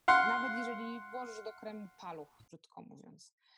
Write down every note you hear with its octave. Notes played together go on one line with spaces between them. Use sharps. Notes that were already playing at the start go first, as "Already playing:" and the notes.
F5 F#5 C6